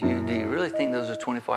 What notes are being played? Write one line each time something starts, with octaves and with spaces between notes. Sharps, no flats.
F#2 E4
E4
D#5